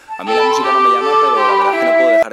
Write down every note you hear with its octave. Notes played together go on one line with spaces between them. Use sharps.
A5
A4 G5
B5
C6
G4 D6
A4
G4 C6
B5
G5
E4 E5